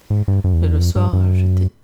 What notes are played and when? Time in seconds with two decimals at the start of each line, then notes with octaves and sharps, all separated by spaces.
0.10 G#2
0.28 G2
0.44 F#2
0.53 E2
0.62 F2
0.70 E2
0.79 F2
0.96 G2
1.13 F#2